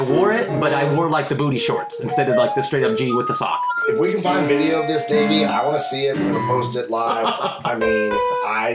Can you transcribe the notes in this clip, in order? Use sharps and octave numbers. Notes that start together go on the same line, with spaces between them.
E2 F4 F#4
G3
D3 D#3 G#4
A#4
D3
A#4
G#5
A#4
F#5
D#5
G#5
A4
D#6
B5
F6
A4
D4 F4 A4
A#4 F5
G#3 C#4 D4 F5
F5 F#5
D#3 G3 A#3 D4 D#4
B1 A2 B5
C5
B4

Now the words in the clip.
wore it, but I wore like the booty shorts instead of like the straight up G with the sock. If we can find video of this, Davey, I want to see it. We're going to post it live. I mean, I